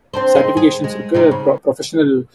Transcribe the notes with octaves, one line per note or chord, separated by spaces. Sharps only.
C4 D4 C5
C4 D#4 G#4
G#4
G#3
C3 G#3 D#4
C#3